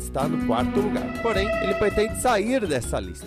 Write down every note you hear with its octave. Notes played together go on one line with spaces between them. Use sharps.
B3
E5